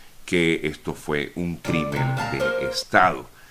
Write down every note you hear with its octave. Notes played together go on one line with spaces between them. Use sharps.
D3 G3
C3 E3
A#2 F5 A5 A#5
A#3 A#4 C5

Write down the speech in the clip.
que esto fue un crimen de Estado